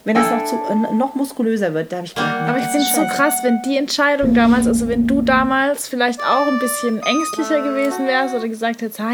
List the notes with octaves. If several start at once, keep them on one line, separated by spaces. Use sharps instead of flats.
D4 E4 A4 G5 G#5
G3 A#3 F#5
E1 A1 A2 A#3
D5
D#6
A3
F#4